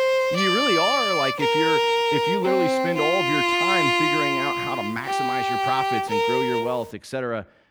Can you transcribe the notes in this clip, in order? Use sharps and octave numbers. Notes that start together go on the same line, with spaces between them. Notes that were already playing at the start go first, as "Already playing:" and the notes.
Already playing: C5
D5
A#4
C4
F4
G4
A#4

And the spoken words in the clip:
you really are. Like if you're if you literally spend all of your time figuring out how to maximize your profits and grow your wealth etc